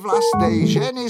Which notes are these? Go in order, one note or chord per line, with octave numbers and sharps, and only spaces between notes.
A#4 A5
D2 G2 G#3 F#5 C#6
G2 A3
E3 G3 A3
D3 G#4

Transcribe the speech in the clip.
vlastnej ženy